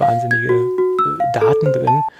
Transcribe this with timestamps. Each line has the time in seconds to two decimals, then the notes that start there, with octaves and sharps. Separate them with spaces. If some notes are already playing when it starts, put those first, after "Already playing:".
0.02 F5
0.31 G#6
0.49 F#4
0.78 F#4
0.99 E6
1.20 F5
1.41 A4
1.66 C5
1.87 A5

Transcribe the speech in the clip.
wahnsinnige äh, Daten drin